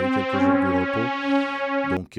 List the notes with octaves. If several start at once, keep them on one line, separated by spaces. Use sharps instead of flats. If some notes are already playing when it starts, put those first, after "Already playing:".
Already playing: C4
C#4